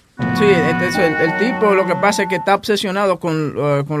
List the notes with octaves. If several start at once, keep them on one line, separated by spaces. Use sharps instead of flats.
F#1 A2 F3 B3 F#4
C#6
D#4 A#4 G5
F#3 A5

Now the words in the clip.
Sí, entonces el, el tipo lo que pasa es que está obsesionado con, uh, con